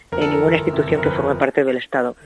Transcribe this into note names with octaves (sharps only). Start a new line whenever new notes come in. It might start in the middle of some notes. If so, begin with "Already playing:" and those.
F2 A#4
A4
E3 A#4
G1
G1
C3
F2
A#4
F2 B4